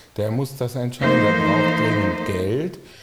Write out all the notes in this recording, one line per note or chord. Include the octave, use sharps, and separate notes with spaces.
E3 F3 A3 A#3 D#4 C5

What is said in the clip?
Der muss das entscheiden. Der braucht dringend Geld.